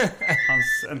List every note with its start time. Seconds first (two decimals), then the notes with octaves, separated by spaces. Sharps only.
0.20 C7
0.27 B6
0.37 A6
0.42 B6
0.59 A6